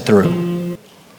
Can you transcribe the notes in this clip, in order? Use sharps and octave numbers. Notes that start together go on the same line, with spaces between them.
F3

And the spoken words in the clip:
through.